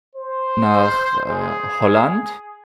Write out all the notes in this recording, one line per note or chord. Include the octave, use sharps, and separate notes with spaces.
C5
G#4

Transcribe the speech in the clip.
nach äh, Holland